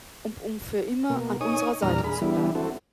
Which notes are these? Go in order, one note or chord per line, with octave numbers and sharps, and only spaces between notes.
B2 A#3
D#4 C#5 G#5 D#6
E2 A#2 G3 D4 A#5 F6
G#4 B5
E3 G3 B3 D4 E4
C4 E4 F#4 A4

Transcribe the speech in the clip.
und um für immer an unserer Seite zu bleiben.